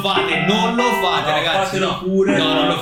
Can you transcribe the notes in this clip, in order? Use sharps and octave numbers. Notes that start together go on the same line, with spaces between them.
F4 G4
F#3 E5 F5 G5
G4 E5 G5 A#5 B5
C#5 C#6
C#4 D#4 F#4 G#4 B4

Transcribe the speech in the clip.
fate, non lo fate no, ragazzi. fatelo no. pure. No, non lo